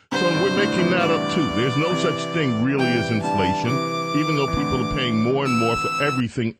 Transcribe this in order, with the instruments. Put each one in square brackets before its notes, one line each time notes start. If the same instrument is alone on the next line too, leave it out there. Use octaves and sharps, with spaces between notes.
[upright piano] D3 G3 [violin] C5
[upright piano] G2 C3
A2 D3
C3 E3
[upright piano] D3 G3 [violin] D5
[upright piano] C3 E3
G3
[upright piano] C3 E3 [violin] G5
[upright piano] D3 G3 [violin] A5
[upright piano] C3 E3 [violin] D6
[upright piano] E3
A2 D3
[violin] E6